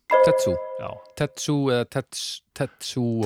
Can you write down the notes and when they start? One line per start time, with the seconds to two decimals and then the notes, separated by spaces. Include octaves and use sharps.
0.10 C5 D#5 B5 C7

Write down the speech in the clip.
Tetsu? Já, Tetsu eða tets, Tetsuo?